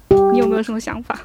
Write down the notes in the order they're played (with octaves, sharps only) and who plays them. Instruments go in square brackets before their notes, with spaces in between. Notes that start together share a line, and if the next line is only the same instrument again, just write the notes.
[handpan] G4